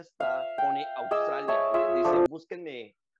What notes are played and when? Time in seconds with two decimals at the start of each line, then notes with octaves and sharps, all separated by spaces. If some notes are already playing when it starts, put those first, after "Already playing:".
0.20 E5 F5
0.58 G5
1.11 G#4 D#5 D6 E6
1.48 G#4 C#5 E5 A5
1.74 F4 G#4 E5
2.04 F3 D4 A4